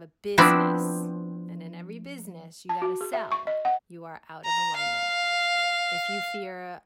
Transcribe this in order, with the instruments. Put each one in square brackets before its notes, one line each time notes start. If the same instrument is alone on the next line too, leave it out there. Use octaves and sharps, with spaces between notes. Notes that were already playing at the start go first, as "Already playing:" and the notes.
[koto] F3 B3 C4 D4 E4 D5
[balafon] A5
F#4
G#4
E5
C#6
D#5
F#5
[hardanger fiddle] A#5
F5